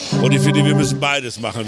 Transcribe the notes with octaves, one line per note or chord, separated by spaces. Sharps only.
C#3 G3